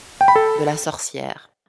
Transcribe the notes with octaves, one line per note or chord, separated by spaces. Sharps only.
G5
B5
A4